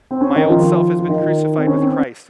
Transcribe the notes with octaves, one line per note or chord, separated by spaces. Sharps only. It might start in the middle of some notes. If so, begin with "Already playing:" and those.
C4
C#4
D#3 D#4
F3 F4
F4
D#3 D#4
C4
C#4
C4